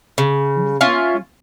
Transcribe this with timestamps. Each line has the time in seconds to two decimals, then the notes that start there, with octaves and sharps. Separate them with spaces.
0.18 C#3
0.81 C#4 F4 E5